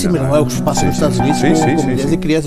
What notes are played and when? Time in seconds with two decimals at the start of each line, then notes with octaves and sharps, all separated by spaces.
0.13 C3
0.34 B2
0.56 F#3
0.77 B2 G5
0.98 F#3
1.19 B2 G5
1.30 G5
1.40 F#3 F#5
1.52 F#5
1.62 B2 G5
1.83 F#3
2.04 F#3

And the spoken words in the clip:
Sim, mas não é o que se passa sim, nos Estados Unidos sim, com, sim, com mulheres e crianças.